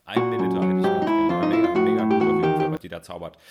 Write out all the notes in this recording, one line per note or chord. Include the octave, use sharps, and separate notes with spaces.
A#2 F#4
F#2
F#3
G#2 G4
D#4
G#2 E4
F2 F4
D#4
F3 E4
F4
A2 F#4
A2
G4
E2 F#4
D#3 G4
G4